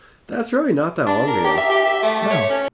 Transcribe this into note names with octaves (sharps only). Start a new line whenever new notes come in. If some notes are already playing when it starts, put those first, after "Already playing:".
D4
A#4
G4
E5
G4
E5
A3
C#5
C#4